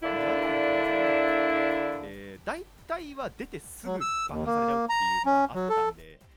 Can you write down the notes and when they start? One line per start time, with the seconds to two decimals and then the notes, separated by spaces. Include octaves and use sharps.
0.03 D3 A#3 D4 E4
3.85 F#3
4.01 E6
4.30 D#2
4.46 A#3
4.89 A#5
5.26 C#4
5.55 F#3
5.69 A4